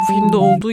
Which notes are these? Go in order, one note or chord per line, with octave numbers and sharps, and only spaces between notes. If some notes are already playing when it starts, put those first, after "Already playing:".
Already playing: A5
G3
F3
D3 F5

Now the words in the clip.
bu filmde olduğu